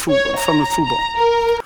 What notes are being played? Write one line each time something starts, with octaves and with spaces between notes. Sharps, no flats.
C#5
A#5
A#5
A#4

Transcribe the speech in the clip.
van het voetbal